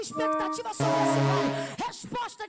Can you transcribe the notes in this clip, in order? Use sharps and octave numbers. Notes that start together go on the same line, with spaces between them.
D#4 D6
C#3 D#4 E5 B5